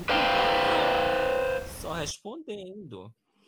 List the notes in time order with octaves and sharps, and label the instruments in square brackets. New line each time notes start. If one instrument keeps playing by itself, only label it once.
[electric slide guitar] B4 C5 F5 G5